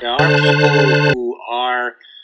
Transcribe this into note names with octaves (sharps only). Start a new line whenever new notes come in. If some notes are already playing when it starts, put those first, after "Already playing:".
D3 C5 A5 F#6